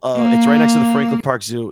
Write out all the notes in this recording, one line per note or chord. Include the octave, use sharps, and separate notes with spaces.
A#3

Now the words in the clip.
Uh, it's right next to the Franklin Park Zoo.